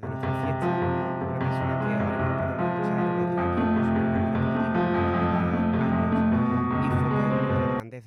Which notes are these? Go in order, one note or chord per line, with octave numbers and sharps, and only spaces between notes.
C3
C3
C3
F3
C3
F3
C3
C3
C2
G#3
C3
C2
C2
F3
G#3
F3
F3
F2
A3
C3
C3
C3
C3
A3
F3
F2
F2
F2
A3
C3
F2
A3
B2
B2
C#2
B2
G#3
C4
B2